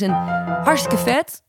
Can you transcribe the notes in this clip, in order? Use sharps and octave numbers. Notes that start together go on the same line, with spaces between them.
F2 G5
F5
E3 F5
C#5
F2 C5